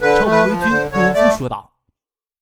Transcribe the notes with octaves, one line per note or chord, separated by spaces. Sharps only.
D3 B4
A3
B4
F3
C5
D3
D3 C#5
A3 D5